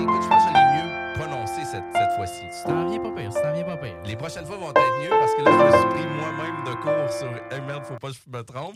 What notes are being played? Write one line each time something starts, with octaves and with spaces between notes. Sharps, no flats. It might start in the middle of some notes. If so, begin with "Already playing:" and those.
Already playing: F2 F3 A3
C6
A5
G5
F5
F2 F3 C4
D5
C5
A4
A2 F3 C4 C5
D5
C5
D5